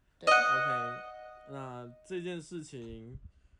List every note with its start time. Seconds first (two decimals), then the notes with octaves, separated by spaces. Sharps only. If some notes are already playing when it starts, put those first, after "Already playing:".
0.27 D#5 F#5